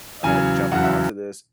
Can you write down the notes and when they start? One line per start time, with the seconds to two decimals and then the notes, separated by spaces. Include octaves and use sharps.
0.23 E2 C#3 F#3 G#5
0.71 E2 C#3 F#3 F#5
0.84 E5